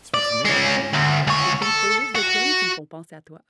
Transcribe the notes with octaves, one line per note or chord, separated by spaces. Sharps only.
D5
G#3 C#4
D2
C#2 C#5
A4
F#4